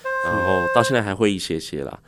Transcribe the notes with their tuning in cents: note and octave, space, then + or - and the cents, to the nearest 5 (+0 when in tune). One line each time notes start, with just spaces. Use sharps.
C5 +15